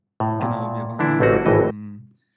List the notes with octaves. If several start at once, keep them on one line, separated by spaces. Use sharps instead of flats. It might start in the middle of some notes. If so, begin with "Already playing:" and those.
A2
A#2
D3 E3 D4 E4
A1 A3 A#3 C4 F#4
G#1 A2 E3 D#5